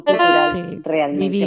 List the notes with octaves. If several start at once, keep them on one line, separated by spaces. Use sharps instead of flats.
D4
A3
F4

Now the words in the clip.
cultural realmente